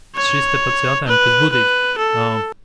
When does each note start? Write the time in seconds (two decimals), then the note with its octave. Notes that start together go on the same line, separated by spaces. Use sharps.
0.16 C#5
1.07 B4
1.52 B4
1.98 A4